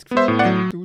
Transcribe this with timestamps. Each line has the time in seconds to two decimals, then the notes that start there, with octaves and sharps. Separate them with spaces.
0.11 B3
0.17 C5 E5
0.28 A2
0.39 D5 F#5
0.45 F#3